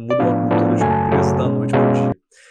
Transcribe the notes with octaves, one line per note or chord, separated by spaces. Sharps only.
D5
A2 F3 B3 D4 F5
A2 F3 B3 D4
F#2 C#3 F#3 A3 G#5
A5
F#2 C#3 F#3 A3
B2 G#3 C#4
B2 G#3 C#4 F5